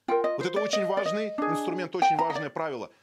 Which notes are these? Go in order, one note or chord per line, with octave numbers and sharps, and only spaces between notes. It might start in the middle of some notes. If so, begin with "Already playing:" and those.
F4 A#4 G5
D#5
C5
D5
D#5
D5
D#5
D4 G#4
G5
A#5
D#5
D5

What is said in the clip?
Вот это очень важный инструмент, очень важное правило.